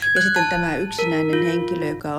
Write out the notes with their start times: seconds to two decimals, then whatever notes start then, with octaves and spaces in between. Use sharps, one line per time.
0.02 G#6
0.16 F#6
0.36 A5
0.99 A#4
1.33 F4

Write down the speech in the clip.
Ja sitten tämä yksinäinen henkilö, joka